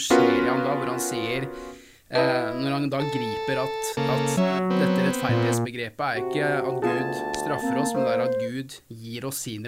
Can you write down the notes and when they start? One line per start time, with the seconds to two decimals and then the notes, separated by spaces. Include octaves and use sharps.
0.10 B3 C#4 F4 F#4 A#4 B4
2.15 E4 B4 D#5 A5
3.00 A4
3.97 C#3 A#3 A4
4.37 F#3 C#4 E5
4.70 B3 C4
5.29 A#2
6.15 C3 F#4
6.82 D2 B3 F4 G#4 A5
7.62 A#3 C4
7.95 A3 C5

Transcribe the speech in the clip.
skjer i han da, hvor han sier eh, Når han da griper at, at dette rettferdighetsbegrepet er ikke at Gud straffer oss, men det er at Gud gir oss sin